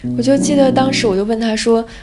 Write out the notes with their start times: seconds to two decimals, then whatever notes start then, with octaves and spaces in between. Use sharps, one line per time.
0.04 B2
0.37 F#3 A3 D4
0.70 B2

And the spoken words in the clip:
我就记得当时我就问他说，